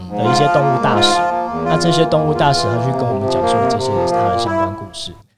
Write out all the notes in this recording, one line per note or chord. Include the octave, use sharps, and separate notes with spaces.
G#2
F4
F3
A#3
G#2
F4
F3
A#3
E2
F4
E3
A#3
E2
F4
E3
A#3
C3
C3
F3
A#3
C3
C3
F3
A#3
A#2
E4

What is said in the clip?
的一些动物大使。那这些动物大使他去跟我们讲述了这些他的相关故事。